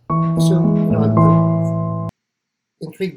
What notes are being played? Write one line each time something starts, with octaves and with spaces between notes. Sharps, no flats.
E3 C#6
E3
G#3
A2
E3 C6